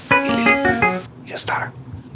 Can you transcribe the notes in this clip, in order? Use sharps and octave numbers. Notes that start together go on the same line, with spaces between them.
C#4 B4
A#3
C#4 G#4
A#3 F#4
F#3 G#4